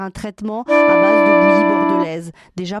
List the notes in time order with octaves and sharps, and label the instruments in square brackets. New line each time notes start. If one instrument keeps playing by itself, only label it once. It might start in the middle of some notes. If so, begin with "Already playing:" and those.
[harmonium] D4 E4 [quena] D5